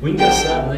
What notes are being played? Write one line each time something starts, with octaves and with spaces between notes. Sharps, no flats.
B3 D4 F#4 A4 G5